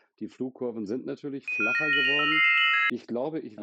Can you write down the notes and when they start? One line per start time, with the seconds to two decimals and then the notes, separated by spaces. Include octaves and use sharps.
1.48 D#7
1.60 F6
1.75 A#6
1.93 F#7
2.05 F7
2.19 E6
2.32 C7
2.44 E7
2.58 F#7
2.73 G#6